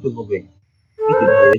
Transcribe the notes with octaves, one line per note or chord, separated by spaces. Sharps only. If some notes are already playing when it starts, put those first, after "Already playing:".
A4
C5
C#5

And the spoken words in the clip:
trong công việc. Cái chuyện gì là